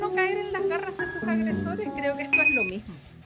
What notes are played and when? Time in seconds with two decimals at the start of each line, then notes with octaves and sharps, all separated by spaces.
0.01 F#4
0.58 G4
0.99 G#6
1.22 A3
1.50 G2
1.86 C#4
2.33 D#7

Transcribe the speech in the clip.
no caer en las garras de sus agresores, creo que esto es lo mismo.